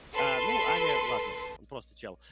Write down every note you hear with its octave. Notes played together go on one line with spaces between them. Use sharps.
A4 B4 A5 C6